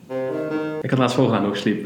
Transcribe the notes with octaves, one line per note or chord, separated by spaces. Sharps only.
C3
D#3
D#3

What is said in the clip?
Ik had laatst voorgedaan hoe ik sliep.